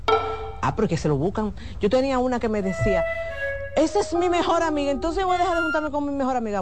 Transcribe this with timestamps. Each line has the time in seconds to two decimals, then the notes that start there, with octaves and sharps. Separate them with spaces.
0.08 A4 G5
2.62 E5
3.28 C#5
3.88 D#5
4.15 F#4 G5 D#6
5.28 F5
5.52 F6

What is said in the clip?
Ah, porque se lo buscan. Yo tenía una que me decía, esa es mi mejor amiga, entonces voy a dejar de juntarme con mi mejor amiga.